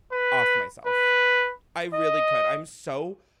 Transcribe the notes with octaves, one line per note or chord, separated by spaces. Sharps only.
B4
B4
D#5